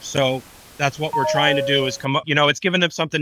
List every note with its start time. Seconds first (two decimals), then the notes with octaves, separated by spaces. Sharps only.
1.13 A#5
1.24 D#5
1.35 G#5
1.46 C#5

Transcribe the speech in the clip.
So that's what we're trying to do is come up, you know, it's giving them something